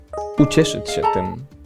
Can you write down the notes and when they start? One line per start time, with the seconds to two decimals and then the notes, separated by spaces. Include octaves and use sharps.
0.13 G#4 D#5
0.38 D4
0.88 F5
1.03 A4 A5 A#5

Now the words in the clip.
ucieszyć się tym,